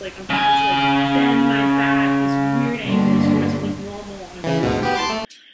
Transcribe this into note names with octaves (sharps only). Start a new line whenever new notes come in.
C#3 G#5
G2 B2 D3 A#3 C4 D4
C#3 E3
D2 G#2 B2
B3 G4
A5 C6 D6
A3